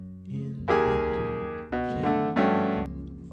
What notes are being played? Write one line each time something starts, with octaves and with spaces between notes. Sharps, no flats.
D#2 A#3 G4 G#4 G#5
B2
D3 A3
G2 A3 C#4 F#4 G5